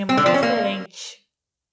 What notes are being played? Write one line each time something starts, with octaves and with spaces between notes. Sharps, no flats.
C4
D3
F3
C#4
A#3